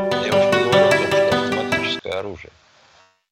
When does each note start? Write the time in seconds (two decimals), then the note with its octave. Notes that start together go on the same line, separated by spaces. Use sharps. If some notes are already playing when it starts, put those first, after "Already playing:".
Already playing: G3 F#4
0.11 B3
0.32 G3
0.52 F#4
0.72 G3
0.91 E4
1.11 G3
1.32 B3
1.52 G4
1.72 E4